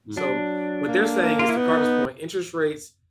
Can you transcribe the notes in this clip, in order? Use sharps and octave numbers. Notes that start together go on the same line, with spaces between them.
F#3 D4
G3
F#3
A#3
A#3
F4
E4
B3 D#4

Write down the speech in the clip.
Mm-hmm. So what they're saying is, to Carter's point, interest rates